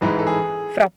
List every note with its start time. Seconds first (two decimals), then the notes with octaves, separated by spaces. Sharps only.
0.01 A1 G#2 E3 G#3 B4
0.19 A4
0.27 G#4